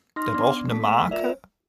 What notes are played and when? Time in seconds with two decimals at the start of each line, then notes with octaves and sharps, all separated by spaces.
0.16 D#4 C6 F6 A#6
0.34 B3 D4
0.70 A3 B6
1.11 F4 A#4 D5 E5 F7